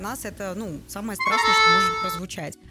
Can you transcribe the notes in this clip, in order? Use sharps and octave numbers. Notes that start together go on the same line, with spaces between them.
C6
C#6
A4
A#5
A4